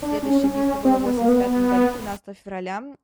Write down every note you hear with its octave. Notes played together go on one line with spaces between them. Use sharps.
D4
C#4
C#4
C4
B3
A#3
B3